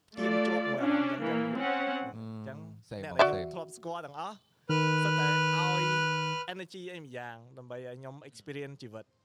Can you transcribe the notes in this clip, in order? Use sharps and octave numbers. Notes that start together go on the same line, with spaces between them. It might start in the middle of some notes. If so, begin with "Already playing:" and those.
A3 F4 D5
C#4 D4
E3 A#3
C4 C#4 F#5
F#4 D5 E5
D#3 B4 F6 F#6